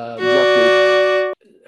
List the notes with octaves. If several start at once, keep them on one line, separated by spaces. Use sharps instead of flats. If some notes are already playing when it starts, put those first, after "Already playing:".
F#4 D5